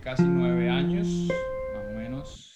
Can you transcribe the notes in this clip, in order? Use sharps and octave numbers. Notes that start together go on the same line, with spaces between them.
F3
C5